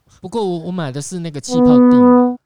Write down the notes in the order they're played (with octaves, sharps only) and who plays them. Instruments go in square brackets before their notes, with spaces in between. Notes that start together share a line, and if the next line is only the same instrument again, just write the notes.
[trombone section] B3